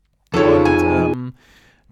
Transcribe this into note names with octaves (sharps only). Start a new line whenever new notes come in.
F2 D#4 F4 G#4 A4 C#5
G#5